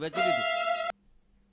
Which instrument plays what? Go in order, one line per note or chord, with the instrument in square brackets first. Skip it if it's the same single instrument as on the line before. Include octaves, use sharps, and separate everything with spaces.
[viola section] E5 F5